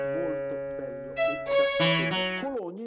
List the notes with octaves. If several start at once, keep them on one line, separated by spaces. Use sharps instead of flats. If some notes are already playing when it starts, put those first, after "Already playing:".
Already playing: C#3
E5
C#5
E3
F#3